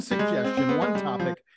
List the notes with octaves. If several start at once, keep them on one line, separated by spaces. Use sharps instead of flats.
G3
G#3
C4
C4
B3
G#3
G3
F3